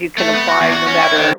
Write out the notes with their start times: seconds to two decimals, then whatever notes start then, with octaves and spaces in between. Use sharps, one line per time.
0.18 A3
0.34 B3
0.49 F#4
0.61 E2
0.73 F#4
0.87 C#4
1.01 E4
1.16 D#3